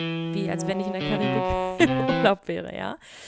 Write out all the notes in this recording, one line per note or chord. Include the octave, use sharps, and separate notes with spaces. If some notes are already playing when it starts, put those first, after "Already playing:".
Already playing: E3
F#3
D3 F#3
C3
B2
C3 C4
E3